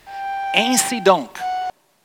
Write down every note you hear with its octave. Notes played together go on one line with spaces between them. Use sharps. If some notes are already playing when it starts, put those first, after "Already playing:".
G5
F#5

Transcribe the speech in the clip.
Ainsi donc,